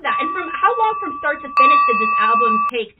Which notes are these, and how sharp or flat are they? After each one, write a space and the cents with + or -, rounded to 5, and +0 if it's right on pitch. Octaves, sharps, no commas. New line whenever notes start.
D6 -25
D6 -25